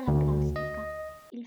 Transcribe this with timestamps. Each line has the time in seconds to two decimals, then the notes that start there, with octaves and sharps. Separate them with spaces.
0.08 D2
0.56 D#5